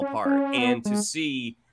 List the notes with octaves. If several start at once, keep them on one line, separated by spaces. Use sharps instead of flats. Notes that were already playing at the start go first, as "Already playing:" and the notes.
C#4
C#4
B3
G#3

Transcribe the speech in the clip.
apart, and to see